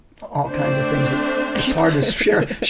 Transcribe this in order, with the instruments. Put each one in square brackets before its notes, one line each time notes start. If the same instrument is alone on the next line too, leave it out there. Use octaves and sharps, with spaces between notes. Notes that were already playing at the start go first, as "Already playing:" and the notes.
[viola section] A3 C4 D4 C5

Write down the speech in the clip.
all kinds of things that it's hard to share.